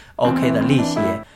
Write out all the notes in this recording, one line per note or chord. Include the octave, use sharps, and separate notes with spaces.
E2 C4
E3
E2 C4
E3 D4
A2 E4